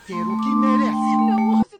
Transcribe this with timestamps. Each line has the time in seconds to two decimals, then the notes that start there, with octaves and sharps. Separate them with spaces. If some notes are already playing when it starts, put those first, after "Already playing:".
0.12 A3 C6
0.30 A3
0.39 D6
0.47 D4
0.66 A3 C6
0.83 A3
0.93 G5
1.02 A3
1.19 A3
1.38 A3